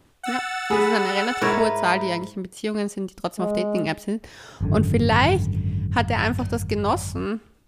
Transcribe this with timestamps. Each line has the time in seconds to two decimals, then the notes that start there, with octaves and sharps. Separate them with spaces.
0.23 F#5 E6 A6
0.70 G#4 B5
1.41 G#2 E4 A#4 B4 C#5 E5
3.39 G#3
4.61 G#1 F#2 D3